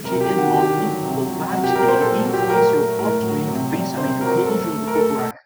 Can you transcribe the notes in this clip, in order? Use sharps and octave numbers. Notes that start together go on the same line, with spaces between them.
C3 A#4
G4
D#3
F#4
D3 G4
F#3
C3
F#3
C3 F#4
G4
G3 A#4
C5
A#2 A4
F#3
G4
A3 A#4
A3
A2 A#4
F#3
C3
G3
C3 C5
F#3 A#4
A3 A4
A3
A#4
A3 A4